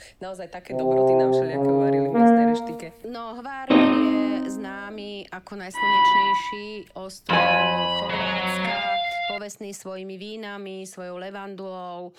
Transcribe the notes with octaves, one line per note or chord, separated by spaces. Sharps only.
C3
C#3
A#3
C4 D#4 D#5
B5
F2 G#5 B5
F#3 A#5
F5